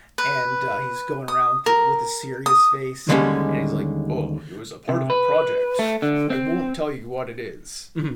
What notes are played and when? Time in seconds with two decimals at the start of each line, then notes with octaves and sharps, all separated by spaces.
0.18 B4
1.28 D#6
1.66 A#4
2.46 D#6
3.09 D#2 D3 G3 G#3 C4 C#4
4.89 C3
5.10 B4
5.79 A3
6.02 D3
6.30 C4